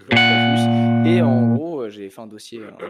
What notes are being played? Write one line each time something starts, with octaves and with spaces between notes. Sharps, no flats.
A#2 F#5